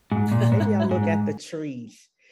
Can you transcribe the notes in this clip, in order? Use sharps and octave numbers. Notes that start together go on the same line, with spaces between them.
G#2
A#2
G#2
G#2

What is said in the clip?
Maybe I'll look at the trees.